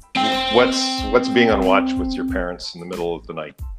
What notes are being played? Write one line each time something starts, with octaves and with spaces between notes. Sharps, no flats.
C4 G5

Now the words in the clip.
what's what's being on watch with your parents in the middle of the night?